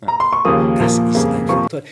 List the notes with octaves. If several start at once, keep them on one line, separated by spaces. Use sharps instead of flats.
A#5
C6
C#6
D#2 C#3 F3 A#3 D#6
A#2 F3 A#3
F2 C#3 G3 A#3
C3 F3 A#3 C#6